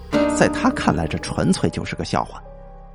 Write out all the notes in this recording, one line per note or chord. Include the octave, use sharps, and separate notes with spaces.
D3 G3 A#3 D4 D#4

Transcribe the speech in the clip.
在他看来，这纯粹就是个笑话。